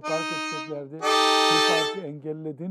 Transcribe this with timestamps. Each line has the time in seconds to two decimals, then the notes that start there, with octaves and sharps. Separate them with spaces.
0.04 D#4
1.02 D#4 G4 A4